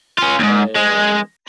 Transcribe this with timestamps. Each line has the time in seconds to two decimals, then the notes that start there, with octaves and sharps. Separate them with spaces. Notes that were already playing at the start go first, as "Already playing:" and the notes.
0.18 C#4 F4
0.39 D#2 G#2
0.75 G#3